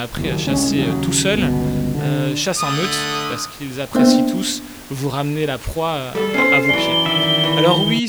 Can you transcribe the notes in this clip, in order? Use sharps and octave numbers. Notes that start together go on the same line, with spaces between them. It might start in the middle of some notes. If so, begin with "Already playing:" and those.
F#1 D#2
C2 G#3 C#4
D#2 C#3 F#3
G1 C#2 B2
D3
D3 A3 D#6
A#3 B3 D4 C5 E5 G5
G3 A4
C#4 C5 C7
F#2 E3 D5 G7
D#3 E5
E3